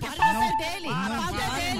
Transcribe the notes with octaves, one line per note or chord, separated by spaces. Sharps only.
A5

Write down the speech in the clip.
que a pauta Não. é dele. Para, a pauta para, é dele.